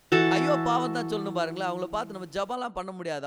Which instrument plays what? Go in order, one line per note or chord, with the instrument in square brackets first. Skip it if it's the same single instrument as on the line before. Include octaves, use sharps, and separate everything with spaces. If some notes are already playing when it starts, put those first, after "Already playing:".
[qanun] E3 F#4 A4 A5